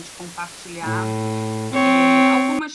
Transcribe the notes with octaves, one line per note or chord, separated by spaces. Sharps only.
A2
C4 C#5